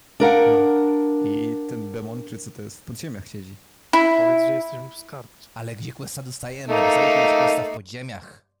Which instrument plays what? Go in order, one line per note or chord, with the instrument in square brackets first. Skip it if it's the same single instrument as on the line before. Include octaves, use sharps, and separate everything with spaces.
[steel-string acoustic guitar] D4 A#4 F5 F#5
[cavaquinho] E4
[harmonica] A3 A#3 D#4